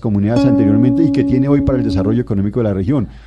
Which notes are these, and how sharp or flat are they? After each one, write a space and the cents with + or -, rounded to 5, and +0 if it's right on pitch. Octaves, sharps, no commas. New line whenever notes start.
C#4 +15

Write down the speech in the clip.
comunidades anteriormente y que tiene hoy para el desarrollo económico de la región.